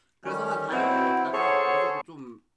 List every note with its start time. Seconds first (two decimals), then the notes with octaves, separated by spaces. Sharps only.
0.25 D#3 G3 C#4 A4
0.71 B2 F#3 C4 E4 F#5
1.32 C#3 G#4 A4 C5 C#5